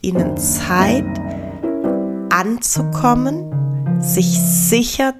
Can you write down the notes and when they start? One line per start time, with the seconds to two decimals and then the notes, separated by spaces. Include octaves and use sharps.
0.15 F#1 D#2 D4 C5
0.79 F#1 C2 D#3 C4 A#6 D#7
1.63 C#4 E4 A#4
1.84 G3 C4 E4 B4 D5
2.75 D#3
3.51 C#3
3.86 F3
4.35 E5